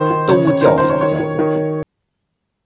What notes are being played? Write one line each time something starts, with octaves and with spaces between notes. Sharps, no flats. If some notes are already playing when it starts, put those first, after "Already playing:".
Already playing: D#3 C5
D#3
C#3 C#5
C#3 C#5
C5
D#3 A#4
C5
D#3
C#5
D#3 C#5
D#3
D#3
D#3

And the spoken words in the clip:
都叫好叫座，